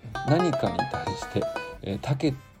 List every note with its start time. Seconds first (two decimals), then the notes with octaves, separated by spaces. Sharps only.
0.15 G4
0.28 F#4
0.39 G#4
0.53 E5
0.66 A#3
0.79 G#5
0.94 B3
1.07 A#4
1.22 B3
1.42 E5
1.56 B4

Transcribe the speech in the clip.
何かに対して、えー、たけ